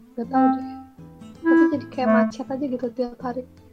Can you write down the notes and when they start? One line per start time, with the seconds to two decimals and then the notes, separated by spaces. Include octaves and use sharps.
0.31 C4
1.45 E4
2.03 A3